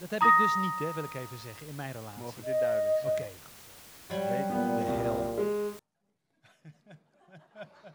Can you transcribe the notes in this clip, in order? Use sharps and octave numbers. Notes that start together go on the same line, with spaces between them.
A#5 D#6 A#6
D#5
F#3 G3
A#2 B3
C2
G#3